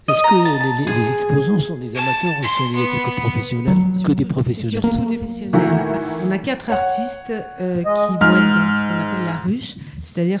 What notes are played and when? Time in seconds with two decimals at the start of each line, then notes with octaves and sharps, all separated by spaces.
0.08 D#5
0.24 A#5
0.45 A5
0.61 A5
0.87 G#4
1.95 A5
2.43 C6
2.76 B3
3.68 F#3
4.84 A#3
5.53 D#3 E3 A3 E4 F#4 A#4
6.70 C#5 F#5
7.86 G#3 D#5
8.21 G#2 F6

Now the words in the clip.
Est-ce que les, les- les exposants sont des amateurs ou sont des quelques professionnels Que des professionnels Surtout des professionnels. On a quatre artistes euh, qui vont être dans ce qu'on appelle la ruche, c'est-à-dire